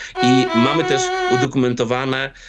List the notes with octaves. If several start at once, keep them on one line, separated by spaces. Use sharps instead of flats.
F#4
E4
F#4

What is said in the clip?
I mamy też udokumentowane,